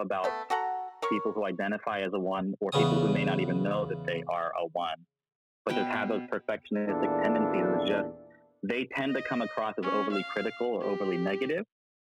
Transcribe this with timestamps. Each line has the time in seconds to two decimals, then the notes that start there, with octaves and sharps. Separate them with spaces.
0.24 A3 B3
0.50 F#4 A4 F#5 A#5
1.02 A#4 C#5 C#6
2.72 E2 C#3 B3 C#4 G#5 D#6
5.69 B2 B4 G5
6.87 E2 A#2 D4 A4
9.07 D#5
9.82 C#4
10.12 F5
10.81 G4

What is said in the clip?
about people who identify as a one, or people who may not even know that they are a one, but just have those perfectionistic tendencies. Is just they tend to come across as overly critical or overly negative.